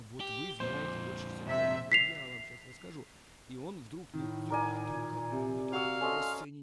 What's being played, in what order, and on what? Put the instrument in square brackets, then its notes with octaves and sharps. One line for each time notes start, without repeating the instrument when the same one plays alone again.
[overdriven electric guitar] G4
[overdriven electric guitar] F2 A#2 [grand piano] C5
[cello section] C3 E5
[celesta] B6 C7 F7
[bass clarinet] A2 [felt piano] D#3
[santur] A#4 D5 G#5
[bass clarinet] A#2
[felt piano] C3
[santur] F#4 E6 [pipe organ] F5
[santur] C#4 C5 D#5 [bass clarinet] A4